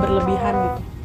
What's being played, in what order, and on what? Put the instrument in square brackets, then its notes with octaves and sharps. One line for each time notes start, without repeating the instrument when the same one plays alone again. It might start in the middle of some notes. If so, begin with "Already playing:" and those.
Already playing: [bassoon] C4
B3
A#3
B3